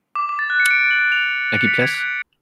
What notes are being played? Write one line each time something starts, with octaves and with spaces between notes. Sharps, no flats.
D6
D6
A6
F#6
C#7
D7
F#7
F7
C#7
B6
G#6
F#6